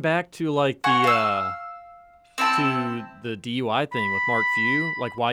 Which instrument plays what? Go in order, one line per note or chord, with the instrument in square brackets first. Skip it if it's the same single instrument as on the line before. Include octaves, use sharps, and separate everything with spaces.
[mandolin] F#4 F#5 G#5 C#6
F5 E6
C4 E4 A5
[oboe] B5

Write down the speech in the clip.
back to like the uh to the DUI thing with Mark Few, like why